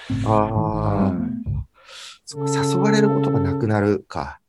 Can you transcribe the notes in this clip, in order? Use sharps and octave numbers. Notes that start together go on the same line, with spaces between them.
G1 A2 C#3 C4
G#2 D#3
G#1 D#3
G3 C4
A3 B3
D1 G1 C#2
C#3 A4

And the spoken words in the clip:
ああ、誘われることがなくなるか。